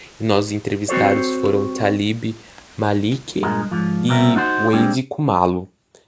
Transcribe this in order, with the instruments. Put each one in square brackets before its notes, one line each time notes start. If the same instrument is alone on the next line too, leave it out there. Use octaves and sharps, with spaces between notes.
[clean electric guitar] C4 F#4 A4 C5 C#5
G2 A#2 G#3 A#4
G#2 F3
C2 B2 C4 A#4 E5
D#4 F#4 A4 C5
G3 G#3 C4 D4